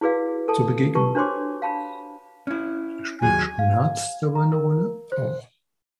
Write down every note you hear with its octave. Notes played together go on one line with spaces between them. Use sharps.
E4 F#4 G#4 B4 D5 F5
A4 A5
F4 G4 B4 A5 C#6
D4 F#4 C5 C#5 C6 D6
F5 A5 B5
C#4 E4
D#2 F#3 G#4 G#5
F5
A#5
A#4
C5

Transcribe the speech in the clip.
zu begegnen. Spielt Schmerz dabei eine Rolle? Auch.